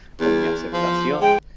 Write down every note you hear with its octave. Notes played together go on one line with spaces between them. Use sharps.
E2
F3
G#3 G5